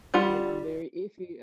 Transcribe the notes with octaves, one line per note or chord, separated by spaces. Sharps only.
G3 F4 F#5 B5